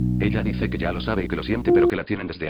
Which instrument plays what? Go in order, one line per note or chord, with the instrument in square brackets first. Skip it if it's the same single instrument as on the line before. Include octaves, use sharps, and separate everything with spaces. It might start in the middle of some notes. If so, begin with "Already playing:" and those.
Already playing: [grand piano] B1 B2
F4